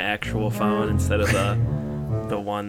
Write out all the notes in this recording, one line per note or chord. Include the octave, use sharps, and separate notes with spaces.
A#1
G#3
F1
A#2
D2
A2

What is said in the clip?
actual phone instead of the the one